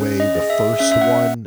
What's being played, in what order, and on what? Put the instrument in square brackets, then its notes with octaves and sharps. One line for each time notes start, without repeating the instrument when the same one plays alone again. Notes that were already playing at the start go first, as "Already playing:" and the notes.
Already playing: [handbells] C#4
D#5
G#4
E5
C#4 E5
E5
F#5